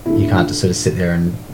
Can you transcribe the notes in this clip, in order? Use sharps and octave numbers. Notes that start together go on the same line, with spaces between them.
D2 D3 A3 E4
F4